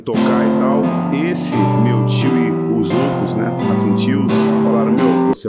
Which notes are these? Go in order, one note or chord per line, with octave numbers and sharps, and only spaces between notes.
D3 A3 C4 F4 C5
D3 F3 B3
B2 G3 D4 A4
E3 B3 E4 G4
C3 F3 B3 F4 C5
A2 G3 B3
D3 A3 E4 G4 B4
F3 C4 G4